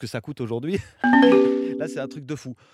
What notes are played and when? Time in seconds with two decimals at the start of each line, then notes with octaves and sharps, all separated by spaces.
1.04 B3
1.13 C#4
1.23 B4
1.32 G4